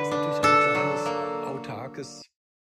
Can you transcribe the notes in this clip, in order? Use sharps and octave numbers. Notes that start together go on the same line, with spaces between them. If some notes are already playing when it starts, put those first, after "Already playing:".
Already playing: D3 B4
D4
D4 A4
F#3
A#3